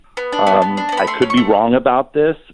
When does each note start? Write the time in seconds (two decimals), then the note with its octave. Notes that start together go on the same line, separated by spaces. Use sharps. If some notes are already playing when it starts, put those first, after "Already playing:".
0.17 B3
0.32 D4
0.47 B3
0.62 B3
0.77 D4
0.89 A#5
0.92 B3
0.97 B5
1.07 A3 C6
1.22 C#4
1.30 C#6
1.37 A3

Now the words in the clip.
Um, I could be wrong about this,